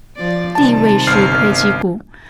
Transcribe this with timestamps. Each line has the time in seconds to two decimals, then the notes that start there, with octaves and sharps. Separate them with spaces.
0.16 F3 D5
0.55 C3 D#3 G3 A5
1.07 G1 F6 C7